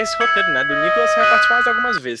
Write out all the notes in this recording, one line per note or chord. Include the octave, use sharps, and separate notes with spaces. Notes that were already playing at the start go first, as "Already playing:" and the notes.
Already playing: E5
E6 G#6 C#7 F#7
D#5
D#6 F#6 B6 D#7 F#7